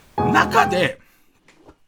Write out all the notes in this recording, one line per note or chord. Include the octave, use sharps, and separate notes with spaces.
F1 E2 B2 G#3 G#5
G5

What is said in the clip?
う、中で、